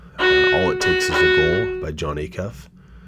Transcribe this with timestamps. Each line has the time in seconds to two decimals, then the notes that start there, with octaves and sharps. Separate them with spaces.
0.19 F#4
0.80 F#4
1.11 F#4